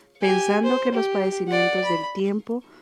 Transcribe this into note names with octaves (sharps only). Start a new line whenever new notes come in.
G4 G#5
C5
G4
D5 F#5
B5